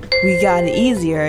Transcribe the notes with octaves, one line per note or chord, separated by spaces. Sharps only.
C5